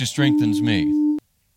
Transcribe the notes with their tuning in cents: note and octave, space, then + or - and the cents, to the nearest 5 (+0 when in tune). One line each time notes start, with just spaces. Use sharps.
D4 +35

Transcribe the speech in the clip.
who strengthens me.